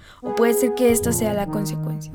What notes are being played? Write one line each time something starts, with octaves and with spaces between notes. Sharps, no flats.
B3 G#4
F2 A#2 C#3 F3
D#3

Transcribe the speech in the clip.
o puede ser que esta sea la consecuencia,